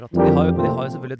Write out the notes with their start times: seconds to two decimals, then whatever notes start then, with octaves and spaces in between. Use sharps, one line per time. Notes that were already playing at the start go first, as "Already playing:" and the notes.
0.14 F2 E3 G3 D4 G4 A#4
0.56 A#2 A3 C4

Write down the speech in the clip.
rått. De har men de har jo selvfølgelig